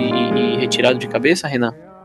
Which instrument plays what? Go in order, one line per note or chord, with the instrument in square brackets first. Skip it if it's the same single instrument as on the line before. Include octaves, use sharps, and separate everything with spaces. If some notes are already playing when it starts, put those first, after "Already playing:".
Already playing: [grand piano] A#2 G3 A#3 D#4 G4
[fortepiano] F4
G#3